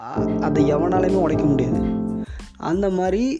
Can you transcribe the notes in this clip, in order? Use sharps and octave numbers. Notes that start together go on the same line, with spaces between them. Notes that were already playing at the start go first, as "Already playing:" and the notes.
A#1 A2 A3 D#4 G4
A#1 A2 A3 D#4 G4
A#1 A2 A3 D#4 G4
A#1 A2 A3 D#4 G4
A2 F3 A3 C4 G4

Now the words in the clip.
அதை எவனாலையுமே உடைக்க முடியாது. அந்த மாதிரி